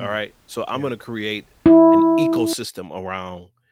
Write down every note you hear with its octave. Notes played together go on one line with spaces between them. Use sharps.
E4